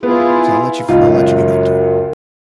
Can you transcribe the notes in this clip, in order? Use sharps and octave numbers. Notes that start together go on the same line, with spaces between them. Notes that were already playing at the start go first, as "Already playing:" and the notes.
B3 E4 F4 G#4
C#2 F#2 D#4 F4